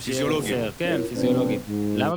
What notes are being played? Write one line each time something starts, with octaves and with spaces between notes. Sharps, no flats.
F#1 E2
C#4 E4 F4 A#4
F2 C3 B3 C4 D4 B4
G#2